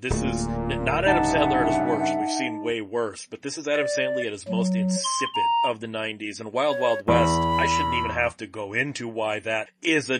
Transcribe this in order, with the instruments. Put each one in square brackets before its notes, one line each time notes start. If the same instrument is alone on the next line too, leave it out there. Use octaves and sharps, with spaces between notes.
[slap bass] D1 A3 [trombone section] A#2
[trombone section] G2 C#3 [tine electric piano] D#4 A5 [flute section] E5 F#5
[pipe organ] D5
F#3
C6
A#5
[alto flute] C#5
[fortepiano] E2 [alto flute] B5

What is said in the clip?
This is not Adam Sandler at his worst. We've seen way worse, but this is Adam Sandler at his most insipid of the 90s. And Wild Wild West, I shouldn't even have to go into why that is a